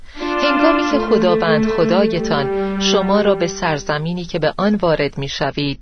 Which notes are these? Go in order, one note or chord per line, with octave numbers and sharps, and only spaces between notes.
D4 F4
A3
G3